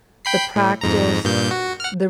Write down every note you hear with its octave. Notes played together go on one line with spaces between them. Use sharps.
G5 B5 C7
A2
F2 G#2 A#5
G2 A#2 G6
F#4
F#5 F6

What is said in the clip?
the practice, the